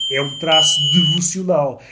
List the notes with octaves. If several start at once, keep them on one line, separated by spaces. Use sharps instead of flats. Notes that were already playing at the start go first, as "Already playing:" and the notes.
Already playing: G7
F#7